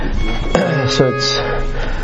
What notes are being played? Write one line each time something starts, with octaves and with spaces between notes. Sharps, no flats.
C#6
C3 G#4 C#5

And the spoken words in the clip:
so it's